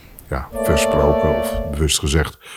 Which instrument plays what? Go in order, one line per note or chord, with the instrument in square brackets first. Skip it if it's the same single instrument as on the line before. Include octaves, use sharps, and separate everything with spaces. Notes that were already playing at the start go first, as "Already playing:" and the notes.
[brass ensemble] A3 A#3 C#5 D5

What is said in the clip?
ja, versproken of bewust gezegd